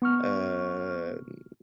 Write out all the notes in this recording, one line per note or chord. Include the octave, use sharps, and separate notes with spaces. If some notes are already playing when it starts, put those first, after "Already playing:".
B3 C#6 F6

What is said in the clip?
Euh,